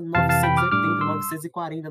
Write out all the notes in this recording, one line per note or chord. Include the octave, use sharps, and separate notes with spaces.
F2 C3 E3 F5 A5
F5 A5
G5 B5
D6 F6
A2 G3 D4 D6 F6
C6 E6